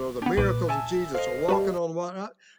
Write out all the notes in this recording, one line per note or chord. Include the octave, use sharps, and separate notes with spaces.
B3 D4 G4
B1 A#2 B4 D6
E5 G#5 A5 E6
A4 C5 D#5 F5
G3 F#4 B4 A5